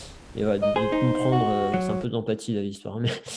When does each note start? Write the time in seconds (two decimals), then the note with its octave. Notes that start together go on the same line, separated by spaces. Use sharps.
0.62 D#5
0.76 G#4 C5
0.92 D#4
1.32 F#4
1.74 F#3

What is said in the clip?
Et voilà, de, comprendre, euh, c'est un peu d'empathie la l'histoire, mais